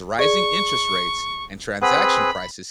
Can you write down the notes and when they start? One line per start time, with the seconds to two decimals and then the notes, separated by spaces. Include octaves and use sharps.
0.19 G#4 D5 C#6
1.82 C4 G#4 B4 F#5 G#5 B5